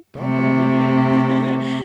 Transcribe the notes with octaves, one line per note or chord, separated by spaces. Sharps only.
C3 A3